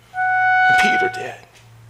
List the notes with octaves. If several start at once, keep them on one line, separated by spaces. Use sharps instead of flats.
F#5